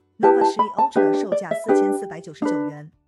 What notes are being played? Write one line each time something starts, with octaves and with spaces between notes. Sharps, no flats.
E4 G4 B4 A5
A5
B5
A5
D4 G4 B4 E5
D5
D5
E5
D4 G4 B4 G5
D4 B4